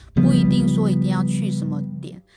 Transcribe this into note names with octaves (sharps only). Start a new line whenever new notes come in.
C#3 F3 G3 B3